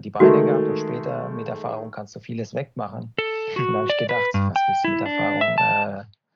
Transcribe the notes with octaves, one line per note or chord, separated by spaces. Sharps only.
D#3 G#3 A3 F#4
A4
F#4
D5
B4
G2
G5
E4
D4
E5
A5